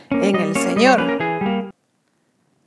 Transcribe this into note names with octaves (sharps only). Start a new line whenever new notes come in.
A#3 C#4
G3 D#5
A#3 C#4 C#5
G3 D#5
C#5
A#3 C#4 B4
A#4
E3 G#4
G3 A#3